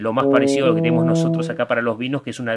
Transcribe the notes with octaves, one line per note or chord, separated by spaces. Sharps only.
C#3
E3